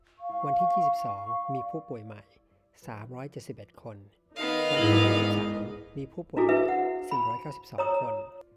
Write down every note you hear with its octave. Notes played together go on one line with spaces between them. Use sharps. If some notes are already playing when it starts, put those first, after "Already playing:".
F5 C#6
D#3 B3 D#4 D#5 F5
G#2 E4 G#4
D4 E4 F#4 G#4 A4
E4 B4 E5
F#5
B5
C#5 A#5 D#6